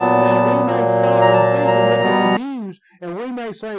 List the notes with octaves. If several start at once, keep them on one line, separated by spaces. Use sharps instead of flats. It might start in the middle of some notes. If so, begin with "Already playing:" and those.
Already playing: A#2 F#3 B3 A5
A#2 F#3 A#3
A#5
A5
A#5
B2 G3 B3